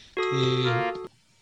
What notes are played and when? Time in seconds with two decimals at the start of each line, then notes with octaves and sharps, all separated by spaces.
0.17 F#4 A4 D#6
0.64 A#3 F4